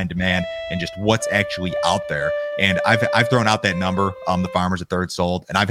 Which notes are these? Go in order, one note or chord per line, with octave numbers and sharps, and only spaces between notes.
E5
D5
D5
D5
D5
C5
C5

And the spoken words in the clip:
and demand and just what's actually out there. And I've I've thrown out that number, um, the farmers a third sold, and I've